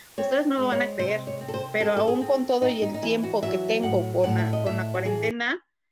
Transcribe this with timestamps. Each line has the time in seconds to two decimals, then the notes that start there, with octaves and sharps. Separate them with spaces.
0.18 C4 C#5
0.59 G#3
0.72 C#5
0.99 C3 C5
1.27 C#5
1.41 C4
1.48 A4
1.54 C5
1.80 C4 A4
1.97 A4
2.08 G#4
2.21 C4
2.62 C4 D#4
2.82 D#4
2.94 D#4
3.02 E3 E4
3.23 F#4
3.43 F#3 E5
3.83 A2 F#5
4.24 A2 F#5
4.38 E5
4.53 D#5
4.66 A2 E5
4.95 F#4
5.05 E3 G#4